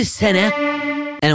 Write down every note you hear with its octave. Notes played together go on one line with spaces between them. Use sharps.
D4